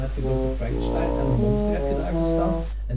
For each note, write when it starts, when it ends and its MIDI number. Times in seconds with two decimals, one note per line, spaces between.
0.21 0.50 48
0.69 1.37 34
1.38 1.72 56
1.76 2.00 49
2.10 2.60 52